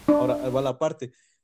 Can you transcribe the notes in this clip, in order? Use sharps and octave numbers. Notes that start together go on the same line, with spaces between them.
D4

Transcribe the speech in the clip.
Ahora va la parte.